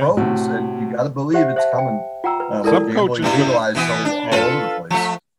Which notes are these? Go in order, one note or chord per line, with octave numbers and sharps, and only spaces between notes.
A2 C3 F#4
G4 C5 E5 F#5
C5 E5 A5
G5
F4 F#5 G5 A#5 E6
B4
E4 A4 A#4 D5 A5
G2 G3 E4
B2 E3 B3
D4
F4 A4 B4
F3 A3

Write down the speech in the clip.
pros, and you got to believe it's coming. Um, Some with coaches with- legalized so Yeah. all over the place.